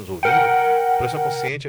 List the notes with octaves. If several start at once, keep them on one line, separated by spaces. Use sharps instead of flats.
A#4 F#5 G5